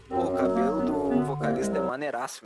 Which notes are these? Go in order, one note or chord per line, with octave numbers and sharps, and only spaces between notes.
F#2 C4
C4
F#3
A#3
F#2 B3
D3 B3
C2 A#3
G#3
F#3